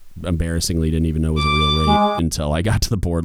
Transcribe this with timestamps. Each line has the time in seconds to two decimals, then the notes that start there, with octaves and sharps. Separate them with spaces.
1.37 D6
1.85 G#3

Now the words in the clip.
embarrassingly didn't even know was a real rate until I got to the board.